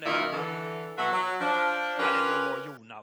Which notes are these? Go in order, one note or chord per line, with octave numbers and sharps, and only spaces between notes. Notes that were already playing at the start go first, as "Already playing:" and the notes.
F#2 A#2 D#3 E4 F4 D5
D3 E3 A4
B2 F#3 F#4 B4 E5
F#3
F3 D4
C#4 F4 G4 A#4 B4